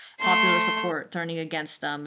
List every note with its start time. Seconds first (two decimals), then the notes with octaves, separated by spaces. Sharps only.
0.20 A3 C6